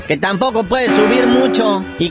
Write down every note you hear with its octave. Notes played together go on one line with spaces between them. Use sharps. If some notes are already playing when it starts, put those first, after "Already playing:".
C#4 F#4 D5 G5